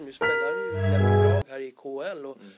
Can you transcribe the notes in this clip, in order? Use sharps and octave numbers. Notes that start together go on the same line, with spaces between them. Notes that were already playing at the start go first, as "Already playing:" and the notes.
A#4 F6 B6
G2 E5 G#6
B2 G#4